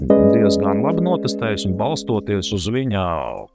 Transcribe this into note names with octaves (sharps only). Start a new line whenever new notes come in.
G#3 C#4 G#4 B4 D5 D#5